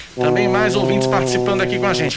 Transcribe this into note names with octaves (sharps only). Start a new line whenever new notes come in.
B2
C3
B2